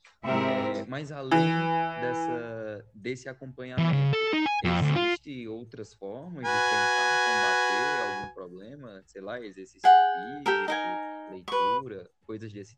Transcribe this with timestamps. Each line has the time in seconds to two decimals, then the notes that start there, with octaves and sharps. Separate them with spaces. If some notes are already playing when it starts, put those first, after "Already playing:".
0.24 G#2 C3 C4 E4 A#4 E5
1.31 E3
3.78 E3
3.93 C#3
4.13 A4
4.33 D#4
4.46 G#5
4.64 F2
4.82 D2
4.95 F4
6.45 F#4 B4 G#5
9.84 G#4 F#5 G5
10.46 G4 A4 A#4
10.68 D#4 A#4 G#5
11.48 B4 C#6